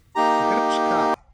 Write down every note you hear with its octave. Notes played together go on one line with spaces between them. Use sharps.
A#3 D#4 G4 A#5